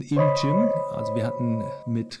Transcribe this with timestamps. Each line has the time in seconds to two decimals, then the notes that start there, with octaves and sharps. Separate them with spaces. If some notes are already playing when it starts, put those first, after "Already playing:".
0.16 C5 C#5 D#5 B5